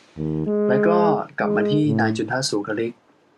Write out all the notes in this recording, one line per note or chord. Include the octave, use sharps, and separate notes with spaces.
D#2
G#3
G#3
A2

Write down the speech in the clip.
แล้วก็กลับมาที่นายจุนทาสูกลิก